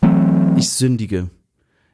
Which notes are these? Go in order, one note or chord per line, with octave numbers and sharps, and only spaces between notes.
E3 F#3 A3 C4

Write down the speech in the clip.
ich sündige.